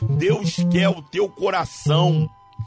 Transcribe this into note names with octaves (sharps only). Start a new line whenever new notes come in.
A2
C#3
D3
D#3
E3
F3
D3
D#3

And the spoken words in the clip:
Deus quer o teu coração.